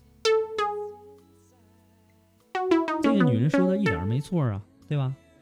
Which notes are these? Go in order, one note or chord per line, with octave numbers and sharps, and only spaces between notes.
A4
G#4
F#4
E4
D#4
C#4
B3
C#4
A4